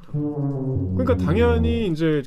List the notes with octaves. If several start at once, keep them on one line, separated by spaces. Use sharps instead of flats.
D3
C#3
C3
F#2
F2
F#2
F2
E2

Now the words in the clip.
당연히. 그러니까 당연히 이제